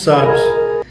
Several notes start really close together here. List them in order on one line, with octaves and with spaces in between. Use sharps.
B5 G#4 A#4 D#5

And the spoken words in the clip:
sábios.